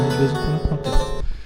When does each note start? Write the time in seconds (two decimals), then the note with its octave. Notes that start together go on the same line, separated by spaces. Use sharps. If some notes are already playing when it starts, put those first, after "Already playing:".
Already playing: E2 D3 F#3 A3
0.10 B4
0.35 F#4
0.85 C4
0.92 D4
1.00 C4